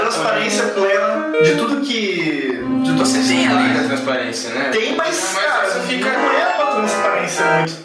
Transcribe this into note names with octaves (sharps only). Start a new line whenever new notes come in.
C#5
G#3
D5
D#4
A#4
D4
A#2 C4
F4 G#4 A#4 C#5 B5
C#5 A5 F#6
G#4 G#5 E6
F4 G4 G#4 B4 D5
B3
D#4 E4 A#4 E5 G5 F6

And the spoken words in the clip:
Transparência plena de tudo que. De tudo Você que tem se a transparência, né? Tem, mas, cara, você fica. não é uma transparência muito.